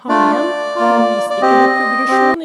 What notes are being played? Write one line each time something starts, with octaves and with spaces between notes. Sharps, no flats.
A3 D4 F4 D5
A#3 F4
D5
C4 G4 D#5
C4 G4